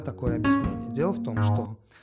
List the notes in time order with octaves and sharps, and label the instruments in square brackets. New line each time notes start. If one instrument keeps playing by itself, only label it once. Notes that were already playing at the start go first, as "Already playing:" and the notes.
Already playing: [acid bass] F#2
[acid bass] G#2 [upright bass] D#4
[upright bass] C#4
A#3
[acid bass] G#2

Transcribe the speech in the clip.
такое объяснение. Дело в том, что